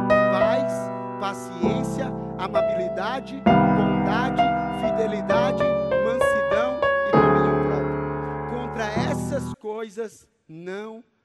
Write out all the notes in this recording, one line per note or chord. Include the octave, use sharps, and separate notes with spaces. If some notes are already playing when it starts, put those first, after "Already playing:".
Already playing: B2 G3 B3
D#5
E5
C2 C3 E3 A3 C4
E5
C2 C3 D#3 G3 B3 F5
F5
E5
D2 C#3 F#3 D5
D5
C5
C#5
D5
C#5
D2 D3 F#3 A3 C4 G#4
E2 B2 G3